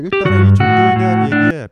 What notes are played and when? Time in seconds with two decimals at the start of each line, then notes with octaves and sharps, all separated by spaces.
0.13 G4
0.25 G2 D#3 F#4
0.60 A2 F#4
0.96 A2
1.32 A2 D4